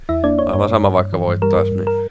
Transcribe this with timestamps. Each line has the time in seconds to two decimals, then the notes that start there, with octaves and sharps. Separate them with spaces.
0.09 E2 E4 E5
0.24 A#3 D4 D5
0.39 D4 C#5
0.53 G2 C#5
0.69 G2
0.83 G2
0.98 G2
1.13 E3
1.28 G2
1.42 G3 A#4
1.57 G2
1.72 G2
1.87 A#4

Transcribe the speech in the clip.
Aivan sama vaikka voittaisi, niin.